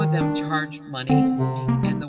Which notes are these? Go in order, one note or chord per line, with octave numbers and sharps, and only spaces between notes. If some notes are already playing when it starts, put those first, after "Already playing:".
Already playing: D#3
D4
D3 C4
C3
A#3
G3